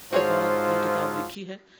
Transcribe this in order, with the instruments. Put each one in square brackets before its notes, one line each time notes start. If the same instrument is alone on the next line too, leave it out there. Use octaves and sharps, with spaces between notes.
[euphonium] G#2 [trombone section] F3 F#3 F4 [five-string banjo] F#4 G#4 C#5 [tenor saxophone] C5